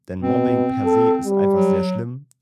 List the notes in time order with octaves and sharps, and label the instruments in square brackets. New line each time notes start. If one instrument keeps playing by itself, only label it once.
[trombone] B2 [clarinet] C4
[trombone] A4
G3
[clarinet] F#3